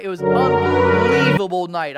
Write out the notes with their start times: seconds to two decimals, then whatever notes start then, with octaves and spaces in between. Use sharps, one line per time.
0.17 F#2 D3 F#3 A#4
0.62 B4
1.05 A#4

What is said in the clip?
It was unbelievable night.